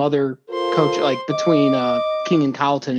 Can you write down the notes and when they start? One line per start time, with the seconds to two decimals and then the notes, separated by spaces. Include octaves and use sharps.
0.49 F4 A4 A#4 C5 C6
1.30 D#5 D6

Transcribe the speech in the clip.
other coach, like between uh, King and Colliton,